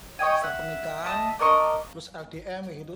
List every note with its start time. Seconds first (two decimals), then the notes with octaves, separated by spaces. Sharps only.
0.19 C#5 D#5 G5 G#5
0.41 E5 F#5
1.04 D#5 E5 A5 D#6
1.39 D4 A#4 D#5 C#6